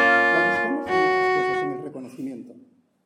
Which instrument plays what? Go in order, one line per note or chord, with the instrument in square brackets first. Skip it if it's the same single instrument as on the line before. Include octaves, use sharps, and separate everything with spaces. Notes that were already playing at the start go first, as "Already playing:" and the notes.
Already playing: [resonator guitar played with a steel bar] A#3 C#4 [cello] F4
[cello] F#4